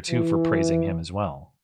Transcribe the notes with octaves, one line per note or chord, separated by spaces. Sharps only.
E3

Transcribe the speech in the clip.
too for praising him as well.